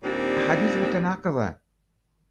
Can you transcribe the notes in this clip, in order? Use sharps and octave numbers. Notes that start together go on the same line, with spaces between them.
D#2 A#2 G3 C4 D4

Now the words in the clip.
متناقضة.